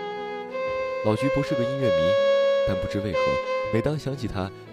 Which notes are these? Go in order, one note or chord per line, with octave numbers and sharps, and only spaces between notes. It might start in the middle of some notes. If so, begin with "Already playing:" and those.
Already playing: G#4
C5
C5
C#5
C#5
C5
C5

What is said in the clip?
老菊不是个音乐迷，但不知为何，每当想起他，